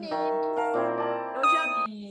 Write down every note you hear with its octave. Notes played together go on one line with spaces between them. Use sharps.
D#3 E5 C#6
A#4 F5 A5
A#2 C4 E4
D5 A5 A#5
D#6